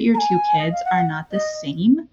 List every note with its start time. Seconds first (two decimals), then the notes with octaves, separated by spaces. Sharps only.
0.14 A#5
0.18 G#5
0.59 D#5
0.72 F5
0.85 F#5
1.32 D#5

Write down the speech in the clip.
your two kids are not the same.